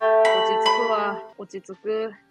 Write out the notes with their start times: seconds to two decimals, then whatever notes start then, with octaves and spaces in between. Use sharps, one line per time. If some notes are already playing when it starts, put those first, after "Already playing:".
Already playing: A3 G4
0.25 B5
0.66 B5